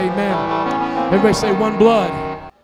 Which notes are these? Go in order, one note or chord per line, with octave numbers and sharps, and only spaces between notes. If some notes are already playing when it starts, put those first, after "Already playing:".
Already playing: A2 E3
F3
G3 A3
G3 A3
B3 C#4
B3 C#4
A#3 C4
F#2 D#3 B3 C#4
G3 A3
A3 B3